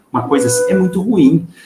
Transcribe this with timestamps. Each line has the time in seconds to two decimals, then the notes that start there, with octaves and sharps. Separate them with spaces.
0.16 E4
0.21 F#5
0.26 C#4
0.31 B4